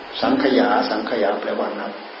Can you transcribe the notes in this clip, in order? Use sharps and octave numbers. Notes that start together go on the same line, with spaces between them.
C4 D4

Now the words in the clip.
สังขยา สังขยาแปลว่านับ